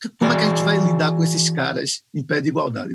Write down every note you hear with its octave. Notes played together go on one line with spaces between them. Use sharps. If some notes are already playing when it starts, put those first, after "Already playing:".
E3 F#4 G#4 D5